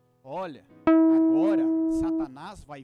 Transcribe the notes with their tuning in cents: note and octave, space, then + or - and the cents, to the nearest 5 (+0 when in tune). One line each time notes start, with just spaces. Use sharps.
E4 -35